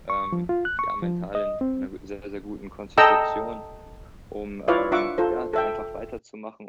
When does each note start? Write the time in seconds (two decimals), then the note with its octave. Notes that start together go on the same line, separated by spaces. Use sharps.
0.10 C#6
0.32 F3
0.49 F4
0.65 F#6
0.79 C#6
1.02 F3
1.35 D#5
1.61 C4
2.98 A4 D#5 G5 A#5 E6
4.68 E4 F4 B4 C#5 D5 F5
4.92 D4 F4 E5 F#5 C#6 D6
5.18 F4 A4 C5
5.53 A4 E5 G5